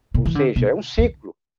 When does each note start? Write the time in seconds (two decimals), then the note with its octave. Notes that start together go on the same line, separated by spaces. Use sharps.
0.14 B2
0.26 E3
0.35 D3
0.56 B2
0.98 E2